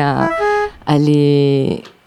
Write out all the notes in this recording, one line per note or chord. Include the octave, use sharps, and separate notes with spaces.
E4
E5
G#4